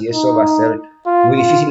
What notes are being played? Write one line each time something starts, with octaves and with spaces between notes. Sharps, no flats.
D#4
F4
F4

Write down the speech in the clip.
y eso va a ser muy difícil.